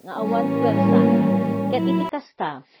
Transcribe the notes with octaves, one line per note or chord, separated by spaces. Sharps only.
A2 E3 G3 A#3 C#4
F#3 E4